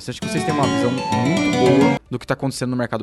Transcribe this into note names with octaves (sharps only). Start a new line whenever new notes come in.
A3
F#4
D3
C#4
B4
A5
B2
E4
D4
B3
C#3
A#3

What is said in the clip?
Você acha que vocês têm uma visão muito boa do que está acontecendo no mercado